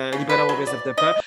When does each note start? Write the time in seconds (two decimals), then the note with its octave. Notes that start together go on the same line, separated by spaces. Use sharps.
0.13 C#3
0.29 B4
0.49 F#3
0.67 D5
0.98 D#5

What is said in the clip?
liberałowie z FDP.